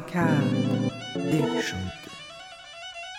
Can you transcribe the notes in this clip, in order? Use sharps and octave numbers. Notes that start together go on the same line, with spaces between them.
A#2 D3 G3 B3 C4
F3 C#4 A4
B3 E4 A4 A#4
F#2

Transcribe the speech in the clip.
کرد دل شد.